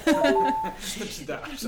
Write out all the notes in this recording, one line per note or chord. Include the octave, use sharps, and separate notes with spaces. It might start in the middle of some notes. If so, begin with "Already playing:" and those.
D5
A#5
E5
G4
A5